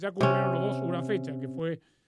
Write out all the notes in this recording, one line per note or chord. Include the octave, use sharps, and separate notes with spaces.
C3 C#4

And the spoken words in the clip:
Ya cumplieron los dos una fecha, que fue